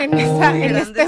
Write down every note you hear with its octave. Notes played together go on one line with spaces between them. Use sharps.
D#3